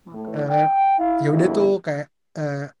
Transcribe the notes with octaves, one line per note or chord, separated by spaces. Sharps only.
A2
G5
E4 F5
G1 F2 G#2 E4